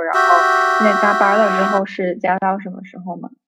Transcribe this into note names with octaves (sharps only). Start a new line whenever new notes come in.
F#4 G4 E5